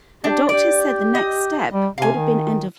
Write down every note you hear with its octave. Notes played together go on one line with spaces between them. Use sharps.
D4 G4
G4 D5
D#5
G3
C3 F5 G#5
D#3